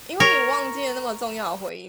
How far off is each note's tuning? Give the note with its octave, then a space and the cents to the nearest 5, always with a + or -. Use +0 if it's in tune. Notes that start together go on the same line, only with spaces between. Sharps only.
A#4 +0 C#5 +0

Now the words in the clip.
因为你忘记了那么重要的回忆。